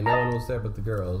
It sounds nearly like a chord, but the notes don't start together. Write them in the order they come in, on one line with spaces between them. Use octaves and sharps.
A#5 A5 D#5